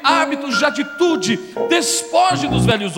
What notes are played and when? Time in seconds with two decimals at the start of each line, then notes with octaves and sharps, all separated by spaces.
0.06 C#4
0.53 F6
1.06 F#4
1.57 A#4
2.30 C#3
2.47 B1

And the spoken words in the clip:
hábitos, de atitude, despoje dos velhos